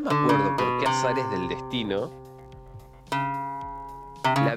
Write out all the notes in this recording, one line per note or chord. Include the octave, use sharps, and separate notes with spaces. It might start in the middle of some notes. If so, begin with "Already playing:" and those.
D3
C#3
B2
C3
C#3
C3
C#3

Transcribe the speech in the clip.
me acuerdo por qué azares del destino. La